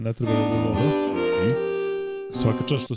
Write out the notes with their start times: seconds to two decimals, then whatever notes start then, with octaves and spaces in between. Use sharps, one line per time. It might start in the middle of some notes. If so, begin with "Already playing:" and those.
0.24 B3 D4 D#4
0.73 D4 G4 B4
1.11 F2 F3 A#4
1.52 G4
2.34 B2 C4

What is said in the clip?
ne treba da bude dobro. Dobro. I? Svaka čast što